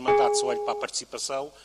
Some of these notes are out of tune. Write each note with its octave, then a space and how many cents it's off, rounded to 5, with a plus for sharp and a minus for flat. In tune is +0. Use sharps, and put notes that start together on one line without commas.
G#4 +0 G#5 -25